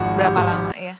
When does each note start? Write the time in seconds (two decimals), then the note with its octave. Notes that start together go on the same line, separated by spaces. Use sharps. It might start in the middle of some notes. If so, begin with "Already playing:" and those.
Already playing: G#1 G#2 F3 F#4
0.20 G4
0.52 G4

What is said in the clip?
Berapa satu hari lama ya?